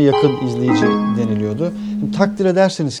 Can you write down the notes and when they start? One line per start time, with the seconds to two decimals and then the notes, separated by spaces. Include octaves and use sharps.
0.12 G#4 G5 B5 C6
0.68 B3 C4 D#4
0.82 G#3 C#6 G#6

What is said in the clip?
yakın izleyici deniliyordu. Şimdi takdir ederseniz